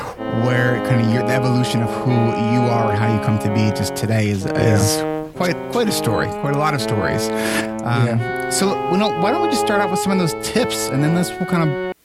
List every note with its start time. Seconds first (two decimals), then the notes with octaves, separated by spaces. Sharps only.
0.18 A2 C4
0.65 G#2
1.12 G#3
1.59 A2
2.07 G#3
2.53 C3
3.01 C#3 G#3
3.48 F#3
4.42 D#3
5.36 C3 F#3
5.83 D#3 G#3
6.77 A2 A3
8.19 C3 F#4
8.66 G#4
9.13 A2
10.08 A2 A4
10.54 A2 A4
11.02 F#4
11.49 F#3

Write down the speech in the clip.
where kind of your, the evolution of who you are and how you come to be just today is yeah. is quite quite a story, quite a lot of stories. Um, yeah. So, you know, why don't we just start off with some of those tips, and then let's we'll kind of